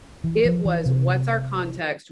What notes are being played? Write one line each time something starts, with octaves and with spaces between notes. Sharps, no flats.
E3
F3
E3
C3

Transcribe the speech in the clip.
it was what's our context?